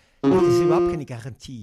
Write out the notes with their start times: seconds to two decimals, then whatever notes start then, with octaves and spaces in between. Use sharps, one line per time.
0.24 C#3
0.31 F#3
0.38 F3